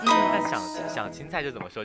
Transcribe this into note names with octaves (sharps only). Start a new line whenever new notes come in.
D#4 B5 D#6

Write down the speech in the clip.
嗯。那想想青菜就怎么说？